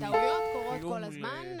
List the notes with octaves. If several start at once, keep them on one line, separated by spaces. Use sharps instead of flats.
A4 F5